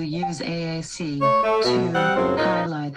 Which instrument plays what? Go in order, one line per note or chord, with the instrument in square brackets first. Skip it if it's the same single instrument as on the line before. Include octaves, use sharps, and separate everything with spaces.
[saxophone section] A3 C#5
A3
B2
G3 C4 F#5
F#2 A2 C#3 C4
A#2 C#4 D#4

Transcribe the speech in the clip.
use AAC. 2. Highlight